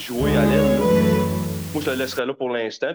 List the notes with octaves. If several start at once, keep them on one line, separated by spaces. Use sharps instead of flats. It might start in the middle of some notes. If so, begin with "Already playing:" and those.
D2 D3 G#3
C#5
F#2 E3 A3 B4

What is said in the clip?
jouer à l'aile, là, moi, je le laisserai là pour l'instant.